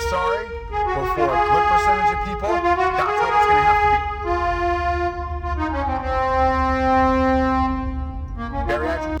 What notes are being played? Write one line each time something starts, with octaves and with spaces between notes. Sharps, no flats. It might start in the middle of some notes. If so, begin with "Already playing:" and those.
Already playing: A#4
G#4
F#4
F#4
F4
G#4
F4
F4
F#4
F#4
G#4
A#4
G#4
F4
F4
D#4
C#4
C4
C4
A#3
C#4
F4
D#4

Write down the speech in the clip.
sorry, but for a good percentage of people, that's how it's going to have to be. Bariatric